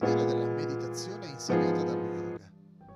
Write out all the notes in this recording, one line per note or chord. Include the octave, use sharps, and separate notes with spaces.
A#2 G#3 B3 F4 G#4
G#2 F3 B3 F4 G#4